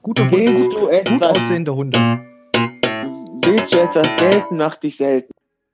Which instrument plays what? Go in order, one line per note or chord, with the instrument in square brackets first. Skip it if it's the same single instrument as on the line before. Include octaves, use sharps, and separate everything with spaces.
[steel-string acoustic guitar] C3
B2
A#2
A#2
A#2
A#2
A2
G2
F#2
G2
A2
G#2
G2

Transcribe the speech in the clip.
Gute Hunde, gut, etwas, gut aussehende Hunde. Willst du etwas gelten, mach dich selten.